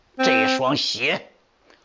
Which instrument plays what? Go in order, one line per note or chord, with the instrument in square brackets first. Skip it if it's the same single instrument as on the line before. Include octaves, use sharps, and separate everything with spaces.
[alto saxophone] C4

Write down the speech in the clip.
这双鞋，